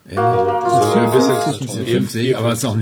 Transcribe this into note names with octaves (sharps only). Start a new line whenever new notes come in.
A#3 F#4
A#3
A#3
F4
G#3 G#4
G#3 A#4
G#4
G#3 A#4
G#3 G#4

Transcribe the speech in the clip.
Ehrlich? Also ist sind wir ein bisschen 4,50 vier- 50, vier- aber es ist noch ein